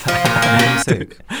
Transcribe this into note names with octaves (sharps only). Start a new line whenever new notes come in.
F3
A#2
A#3
A#2 C#4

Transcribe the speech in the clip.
namesake，